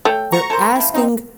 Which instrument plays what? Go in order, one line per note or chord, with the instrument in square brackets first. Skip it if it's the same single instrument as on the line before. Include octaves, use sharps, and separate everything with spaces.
[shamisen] A3 [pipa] A4 C#5 G5
[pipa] F#4 [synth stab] A#5 C#6
[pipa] A4 A#4 C5
F3 E4
[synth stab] C4 D#4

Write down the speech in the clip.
They're asking